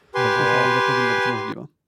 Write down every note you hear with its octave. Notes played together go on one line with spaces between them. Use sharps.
G4 B4 G#5 C6